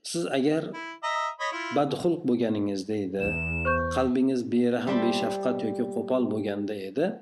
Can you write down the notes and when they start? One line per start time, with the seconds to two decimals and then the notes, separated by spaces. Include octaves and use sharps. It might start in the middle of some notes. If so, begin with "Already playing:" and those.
0.74 E4
1.03 D#5 E5 A#5
1.40 C#5 D#5 B5
1.52 E4 F4
3.20 E2 E7
3.65 C5 C#6 G6
4.87 G3 C5 E5 G5 A5 B5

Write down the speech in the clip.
Siz agar badxulq bo'lganingizda edi qalbingiz berahm beshafqat yoki qo'pol bo'lganda edi